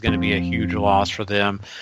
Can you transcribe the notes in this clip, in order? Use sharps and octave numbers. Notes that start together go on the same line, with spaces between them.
F2 F3 C4